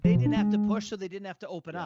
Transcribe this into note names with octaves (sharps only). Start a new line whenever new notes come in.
F3
B2
D4
G#3